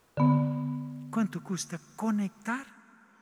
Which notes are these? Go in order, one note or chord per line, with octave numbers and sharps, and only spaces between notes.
D3 B3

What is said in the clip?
Quanto custa conectar